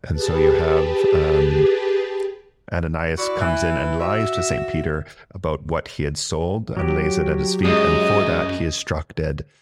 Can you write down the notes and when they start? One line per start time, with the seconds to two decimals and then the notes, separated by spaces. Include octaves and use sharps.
0.11 G4 G#4 B4 A5
3.17 E4 F#4 D5
3.40 E3
3.99 F#4 E5
6.77 F#3 G4
7.65 F#2 G#3 D#5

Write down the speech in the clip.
And so you have um, Ananias comes in and lies to St. Peter about what he had sold and lays it at his feet. And for that, he is struck dead.